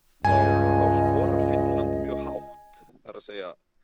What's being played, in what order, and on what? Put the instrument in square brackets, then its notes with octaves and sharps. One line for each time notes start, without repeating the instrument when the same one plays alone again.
[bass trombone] C#2 [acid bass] G2 [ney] D#5 [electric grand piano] G#5